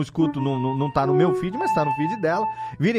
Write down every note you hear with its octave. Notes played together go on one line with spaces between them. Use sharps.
D4
A#5
F#4
A5
A5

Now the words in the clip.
escuto, não, não, não tá no meu feed, mas tá no feed dela. Vira